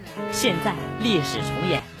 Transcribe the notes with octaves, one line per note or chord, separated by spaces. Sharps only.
G#3 A4
C#3
F#1 F#4
C#3 F#4
C#2 G#4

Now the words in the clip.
现在历史重演，